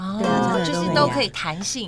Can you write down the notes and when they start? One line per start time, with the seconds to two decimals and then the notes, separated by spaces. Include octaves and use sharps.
0.24 C2 B2 G#3 C5
0.54 B4
0.83 A2 F3 A3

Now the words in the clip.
对啊，长短都可以，就是都可以弹性。